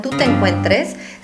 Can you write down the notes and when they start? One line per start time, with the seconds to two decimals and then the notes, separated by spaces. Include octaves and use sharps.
0.12 C#3
0.19 F3
0.26 G2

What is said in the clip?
tú te encuentres